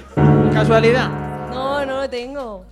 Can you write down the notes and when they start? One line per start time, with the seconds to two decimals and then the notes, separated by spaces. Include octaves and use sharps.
0.17 D2 G#2 D3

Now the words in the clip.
¿Es casualidad? No, no lo tengo.